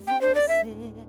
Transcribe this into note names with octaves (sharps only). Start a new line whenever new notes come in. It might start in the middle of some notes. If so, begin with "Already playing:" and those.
G5
C5
D5
E5